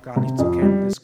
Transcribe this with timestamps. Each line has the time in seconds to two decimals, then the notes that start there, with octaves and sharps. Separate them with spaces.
0.16 C3
0.39 F2
0.62 G3